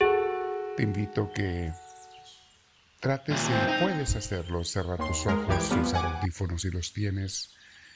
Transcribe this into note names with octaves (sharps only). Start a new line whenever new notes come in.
F#4 G#4 A4
D#2 A#2
C4
D#4
D#2 C6
G#3 A#4
C2 F2 E3 G4 G#6 D7
F3 G3 B3 F4
F#5 G#5 D6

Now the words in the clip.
Te invito que trates de, y puedes hacerlo, cerrar tus ojos, usar audífonos si los tienes,